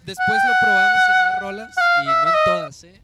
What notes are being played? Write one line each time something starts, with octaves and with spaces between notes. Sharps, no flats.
F#5
G5
F#5
F#5
F5
E5
E5
D#5